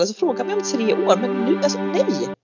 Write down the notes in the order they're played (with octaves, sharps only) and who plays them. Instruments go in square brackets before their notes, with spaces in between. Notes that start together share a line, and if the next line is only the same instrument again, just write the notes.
[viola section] G3 D4 G4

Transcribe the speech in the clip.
Alltså fråga mig om tre år. Men nu, alltså nej.